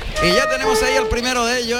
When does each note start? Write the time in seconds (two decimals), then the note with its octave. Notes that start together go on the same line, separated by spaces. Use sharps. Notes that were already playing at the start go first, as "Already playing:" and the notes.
0.16 D#5
0.63 A4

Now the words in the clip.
y ya tenemos ahí el primero de ellos.